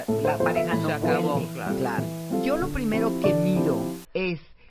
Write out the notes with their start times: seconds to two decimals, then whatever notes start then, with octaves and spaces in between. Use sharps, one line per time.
0.08 A2 A4
0.25 C5
0.40 F3 B3 F4 A4 C5
0.56 E5
0.71 A2 B5
1.03 F3 B3 F4 A4
1.35 E3
1.66 G3 C4 F4 A4
1.98 E3
2.30 G3 C4 F4 A4
2.62 D3
2.93 F3 C4 E4 G4
3.24 D3 D5
3.56 F3 C4 E4 G4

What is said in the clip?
la pareja no Se acabó, vuelve. claro. Claro. Yo lo primero que mido es